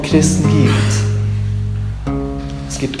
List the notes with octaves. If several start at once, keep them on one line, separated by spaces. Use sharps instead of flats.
F#2 F#3
G#2 G#3
C#2 C#3